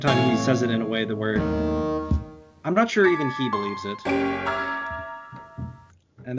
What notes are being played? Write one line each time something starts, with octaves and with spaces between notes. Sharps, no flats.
C2 A2 E3 C#5 E5 F5 G#5
D#2 D#3 F#3 A3
A5 D6 G#6 B6 C#7
C6
F#1 C#4 G4 D7
E5 A#5 D6 E6 F6 G#6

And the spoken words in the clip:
time he says it in a way that where I'm not sure even he believes it. And,